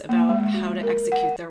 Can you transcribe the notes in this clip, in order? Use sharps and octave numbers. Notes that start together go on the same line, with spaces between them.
A#3
G#3
F#4
A#4
F#5